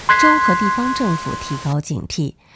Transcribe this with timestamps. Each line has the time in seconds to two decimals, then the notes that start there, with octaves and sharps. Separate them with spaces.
0.09 C6 F#6 G#6 B6 C7